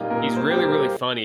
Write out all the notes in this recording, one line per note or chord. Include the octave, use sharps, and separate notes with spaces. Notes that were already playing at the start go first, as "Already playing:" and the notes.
Already playing: A#2 G3 A#3 D#4 F4
A#2 A#4
C5
G3 A#3 G4
A#4